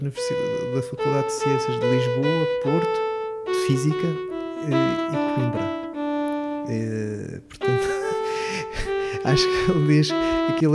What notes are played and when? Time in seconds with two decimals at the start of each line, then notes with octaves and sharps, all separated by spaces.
0.16 B4
0.98 A4
1.39 A4
1.81 B4
2.23 B4
2.64 A4
3.47 F#4
3.89 F#4
4.30 E4
4.71 E4
5.13 D4
5.54 E4
5.95 D4
7.61 G4
8.03 A4
8.86 G4
9.27 F#4
10.09 E4